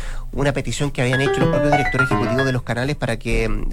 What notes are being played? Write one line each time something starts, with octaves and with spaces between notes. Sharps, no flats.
G#6
G4
E3
D4
F#5
B6
F6
G#2
E5
G#6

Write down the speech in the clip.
una petición que habían hecho los propios directores ejecutivos de los canales para que mm,